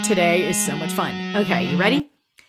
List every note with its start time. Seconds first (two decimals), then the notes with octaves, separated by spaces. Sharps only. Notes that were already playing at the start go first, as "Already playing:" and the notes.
Already playing: G#3
0.65 F#3
1.49 F3
1.60 F#3
1.71 F3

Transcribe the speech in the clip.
today is so much fun. Okay. You ready?